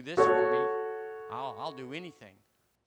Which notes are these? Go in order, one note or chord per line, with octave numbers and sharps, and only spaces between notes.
F#4 A4 C#5